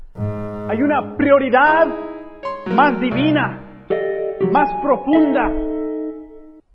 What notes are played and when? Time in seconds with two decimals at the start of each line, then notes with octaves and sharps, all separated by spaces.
0.16 G#2
1.67 D#4 E4 G#4
2.43 C#5 C6
2.66 F#3 A#3
3.11 C2 D5
3.90 G4 A4 D5 D#5 F5
4.41 F#3 F#4 G4
4.57 G#5
5.13 D#4 A4 D#5 E5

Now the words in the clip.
hay una prioridad más divina, más profunda